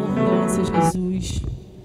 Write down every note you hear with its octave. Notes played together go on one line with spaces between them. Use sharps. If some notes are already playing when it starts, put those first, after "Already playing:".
Already playing: F#3
B3
A3
G3
F#3
E3